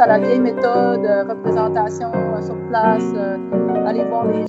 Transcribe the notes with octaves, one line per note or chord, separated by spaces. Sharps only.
C3 G3 D4 D5
C5
A#4
C5
C3 G3 D4
F#2 D#3 F#3
F#2 D#3 F#3 C5
C3 F#3 A#3
C3 F#3 A#3 D5
F#5
D#5
D5
A2 F#3 A3 D#4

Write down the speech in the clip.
à la vieille méthode, euh, représentation sur place, aller voir les